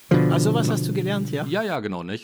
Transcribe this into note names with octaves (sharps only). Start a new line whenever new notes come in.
B2 D3 F3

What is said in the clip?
Also sowas Na? hast du gelernt, ja? Ja, ja, genau, nicht?